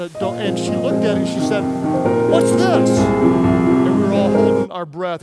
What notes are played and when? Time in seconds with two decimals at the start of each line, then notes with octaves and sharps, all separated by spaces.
0.15 D#5
0.21 A#2 F5
0.44 F3 G#3 C4
0.67 A#2 D#5
0.90 F3 G#3 C4
1.13 F2
1.36 C3 D#3
1.60 F2
1.82 C3 D#3
1.94 C5
2.05 A#2 A#4
2.29 G#3 C4
2.51 A#2
2.74 G#3 C4
2.97 C2 G#4
3.21 C3 F3
3.44 C2
3.67 C3 F3
3.89 G#2
4.12 G#3 C4
4.27 G#4
4.35 G#2 A#4